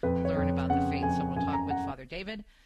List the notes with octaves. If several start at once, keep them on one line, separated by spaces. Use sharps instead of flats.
F2 B4
C#5
F2
C#3 F#5
F2 G#5
F#2 G#5
A#5
F#5